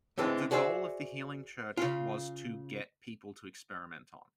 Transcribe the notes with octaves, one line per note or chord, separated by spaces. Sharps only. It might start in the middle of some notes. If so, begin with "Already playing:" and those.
A2 D3 E3 G#3 C4
F#4 G#4 C5 D5 E5
C#3 F4